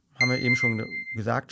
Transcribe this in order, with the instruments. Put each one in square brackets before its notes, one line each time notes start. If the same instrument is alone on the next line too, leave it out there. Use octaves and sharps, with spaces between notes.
[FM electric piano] C7